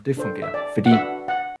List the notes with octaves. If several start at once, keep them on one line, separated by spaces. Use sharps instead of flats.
D4 A4 C5
E5
D5
F#5
D4 F#4 B4 E5
F#5